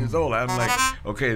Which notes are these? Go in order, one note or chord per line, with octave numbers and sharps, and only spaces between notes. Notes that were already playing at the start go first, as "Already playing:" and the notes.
F#3
F#3
B3
C4